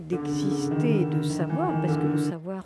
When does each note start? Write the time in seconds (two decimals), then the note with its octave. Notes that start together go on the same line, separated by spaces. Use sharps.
0.12 D3
0.32 C#3
0.43 C#3
0.51 D3
0.71 D#3
1.00 D3
1.30 D#3
1.49 E3
1.69 D#3
1.88 D3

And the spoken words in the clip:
d'exister et de savoir, parce que le savoir,